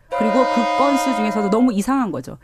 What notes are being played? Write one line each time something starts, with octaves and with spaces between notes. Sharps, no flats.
D#4 C5 C#5 F5 B5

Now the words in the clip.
그리고 그 건수 중에서도 너무 이상한 거죠.